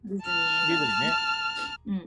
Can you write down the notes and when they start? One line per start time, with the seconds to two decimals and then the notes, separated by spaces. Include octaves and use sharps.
0.25 A5 F6